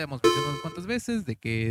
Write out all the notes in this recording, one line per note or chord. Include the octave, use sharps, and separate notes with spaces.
F4 A4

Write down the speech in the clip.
hemos mencionado unas cuantas veces, de que